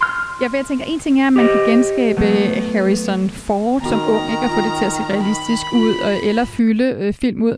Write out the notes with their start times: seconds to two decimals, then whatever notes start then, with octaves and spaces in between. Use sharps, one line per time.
0.01 C6 F6
1.36 G4 C5 D#5
2.17 F#3 A3 B3
3.81 D#3 B3 D#4 F#4 A#5
4.49 F4
5.21 B5
5.75 F4